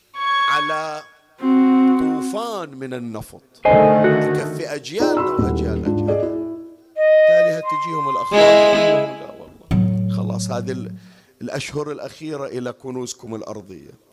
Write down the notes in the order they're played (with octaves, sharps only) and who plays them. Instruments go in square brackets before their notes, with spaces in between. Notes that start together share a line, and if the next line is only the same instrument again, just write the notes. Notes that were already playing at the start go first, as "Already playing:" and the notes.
[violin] C#6 G#6
[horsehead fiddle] C4 F#4
[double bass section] D3 D#3 A3 [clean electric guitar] C5 D#5 G#5
[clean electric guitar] F#4
[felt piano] D#4 F4 G#4 D5
F#4 B5 C6 E6
D#1 D#2 G#3 E4 F#5
G#2 D4 F4
G#4 D5 D#5
E4
[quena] D#5
C6
[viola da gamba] G#3 E4
[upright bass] A2 F#3